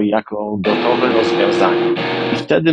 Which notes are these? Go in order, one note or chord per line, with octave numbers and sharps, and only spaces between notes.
G#3 B3 E4 F4 A4 D5
C#4 E4 F4 A#4 C#5
B2 A#3 D4 E4 A#4 C#5